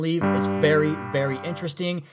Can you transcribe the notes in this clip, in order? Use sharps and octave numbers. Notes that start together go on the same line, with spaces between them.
G2 G3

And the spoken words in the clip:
leave is very, very interesting.